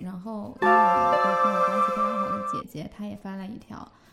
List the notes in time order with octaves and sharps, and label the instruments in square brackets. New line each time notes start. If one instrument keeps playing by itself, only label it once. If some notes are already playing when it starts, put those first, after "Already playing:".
[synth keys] F#4 [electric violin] C5 [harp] F5 A5 [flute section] D6 E6
[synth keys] D5